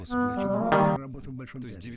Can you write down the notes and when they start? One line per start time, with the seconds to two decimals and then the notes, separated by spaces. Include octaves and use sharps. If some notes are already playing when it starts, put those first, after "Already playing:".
0.10 B3
0.37 G3
0.48 G3
0.55 G#3
0.60 A#3
0.72 D#3 G3